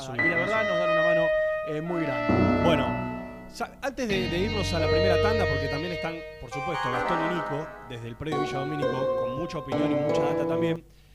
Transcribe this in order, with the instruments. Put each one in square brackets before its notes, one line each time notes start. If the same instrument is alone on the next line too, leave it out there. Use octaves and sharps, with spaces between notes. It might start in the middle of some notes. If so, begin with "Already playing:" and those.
[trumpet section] D#5 [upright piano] B6
[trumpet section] D4 E5
[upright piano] B1
[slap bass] F#1 G2 D#3 [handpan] A#3 [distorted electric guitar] D#4
[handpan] A#4 D#5
[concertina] C5 G5 D6
G#4 A#5 C6 C#6 F#6
B3 C4 D4 G4
G#3 D#4 E5
[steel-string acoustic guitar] F#4
C5
D3
E3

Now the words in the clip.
subir, y la verdad nos dan una mano eh, muy grande. Bueno, antes de, de irnos a la primera tanda, porque también están, por supuesto, Gastón y Nico, desde el predio Villa Domínico, con mucha opinión y mucha data también,